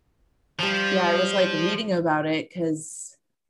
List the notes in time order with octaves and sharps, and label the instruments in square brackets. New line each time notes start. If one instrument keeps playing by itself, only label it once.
[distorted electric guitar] F3 [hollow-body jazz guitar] G3 A5